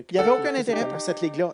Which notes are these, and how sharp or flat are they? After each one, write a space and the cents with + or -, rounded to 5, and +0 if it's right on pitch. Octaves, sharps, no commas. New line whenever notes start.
A4 +0 F#5 +0
D#4 -35 G4 +0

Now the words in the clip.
Il n'y avait aucun intérêt pour cette ligue-là.